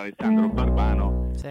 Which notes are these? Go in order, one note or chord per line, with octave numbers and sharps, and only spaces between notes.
A3
B1